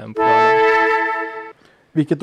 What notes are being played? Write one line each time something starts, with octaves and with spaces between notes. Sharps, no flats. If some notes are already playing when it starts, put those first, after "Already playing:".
E4 A4